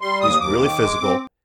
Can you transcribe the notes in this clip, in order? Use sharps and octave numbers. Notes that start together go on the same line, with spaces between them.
G3 C6
D#2 D#6
D#2 D6
D#3
G#3
C4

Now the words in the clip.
he's really physical.